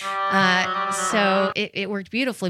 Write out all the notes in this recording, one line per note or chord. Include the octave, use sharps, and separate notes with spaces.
G3
F#3
G3
G3
F#3
F3
F#3
G#3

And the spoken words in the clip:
uh, so it, it, worked beautifully.